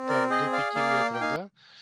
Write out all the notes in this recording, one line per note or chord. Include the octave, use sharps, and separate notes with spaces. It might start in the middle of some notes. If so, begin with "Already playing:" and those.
Already playing: C4
A#4 D5
G#4 C5 D#5
D5 F5
A#3 D5 F5
G5
D#4 F5 G#5